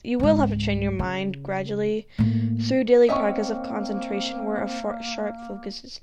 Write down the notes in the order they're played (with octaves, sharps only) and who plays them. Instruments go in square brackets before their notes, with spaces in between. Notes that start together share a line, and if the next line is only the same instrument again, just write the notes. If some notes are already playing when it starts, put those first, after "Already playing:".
[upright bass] C#2 G#2
C#3
A2 A#3
[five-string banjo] D#3 C#4 E5 [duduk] A#3 [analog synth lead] C4 [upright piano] D#5 C#6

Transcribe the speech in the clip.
you will have to train your mind gradually through daily practice of concentration where a sharp focus is